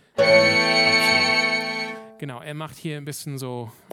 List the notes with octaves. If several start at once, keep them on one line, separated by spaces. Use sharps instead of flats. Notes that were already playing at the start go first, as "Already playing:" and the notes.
E3 A3 B3 C#5 G5 C#7